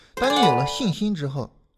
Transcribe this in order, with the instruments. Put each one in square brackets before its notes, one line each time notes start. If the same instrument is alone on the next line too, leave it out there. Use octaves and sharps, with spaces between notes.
[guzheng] C5
G#5
D5
F#5
B4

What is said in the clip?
当你有了信心之后，